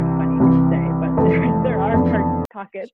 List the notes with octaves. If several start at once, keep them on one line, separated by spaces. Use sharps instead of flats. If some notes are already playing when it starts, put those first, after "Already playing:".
Already playing: C2 C3 E3
C2 C3 E3
F1 F2 E3 A3
F2 E3 B3 D4